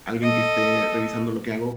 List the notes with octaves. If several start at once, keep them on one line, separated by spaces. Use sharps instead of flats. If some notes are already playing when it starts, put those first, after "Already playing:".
A4 D#5